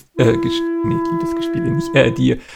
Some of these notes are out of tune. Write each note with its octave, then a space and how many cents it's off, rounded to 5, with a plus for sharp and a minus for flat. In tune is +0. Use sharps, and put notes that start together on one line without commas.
E4 +25